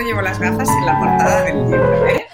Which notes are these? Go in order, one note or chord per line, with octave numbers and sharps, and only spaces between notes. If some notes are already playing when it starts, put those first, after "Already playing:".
Already playing: C6
G#2
E3 A3 D4
C#3 A5 B5
G5 A5
F#3 A3
F#5 G#5
E2 C#5 D#5
B2 G#3
C5
E2 B4 C#5
A#4 C5